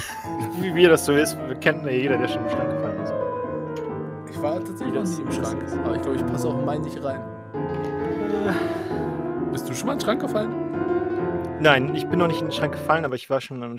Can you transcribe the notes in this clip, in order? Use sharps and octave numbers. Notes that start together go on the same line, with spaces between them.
A5
A2 E3 G#5
F#5
F2 C#3 E3 F5
F5
F#2 D#3 E5
D#5
G2 D3
G#2 E3 F#5
D5
D5
F#2 D#3 C#5
D5
D#5
A2 E3 C#5
C5
B4
B4
F#2 D#3 C5
B4
A#4
A4
G#2 D#3 G4
A2 E3
G#2 E3 G4
F2 C#3 E3
F2 C#3 E3 F4
E4
E4
F4
E4
E2 B2 F4
F4
B4
C5
F2 C#3 E3
A2 E3
F2 D3 G#4
G#4
G#4
G2 E3 A4
A4
G#4
G4
A2 E3 F4
E4
F#4
E2 C3 D#3 G#4
F4
E4
F4
E2 C#3 E3 F#4
E4
E2 C#3 E3 F4
F4
F#4
F#2 D3 F4
F4
E4
G#2 E3 F4
F#4
F4
F#4
F4
F#4
F2 C3 E3 F4
G2 D3
F4
F#4
A2 E3 A4
B4
C5
C#5
F2 D3 D5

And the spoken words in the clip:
wie, wie das so ist, wir kennt ja jeder, der schon im Schrank gefallen ist. Ich war tatsächlich Wie noch das- nie im das Schrank. ist. Aber ich glaube, ich passe auch in meinen nicht rein. Äh, Bist du schon mal in den Schrank gefallen? nein, ich bin noch nicht in den Schrank gefallen, aber ich war schon in den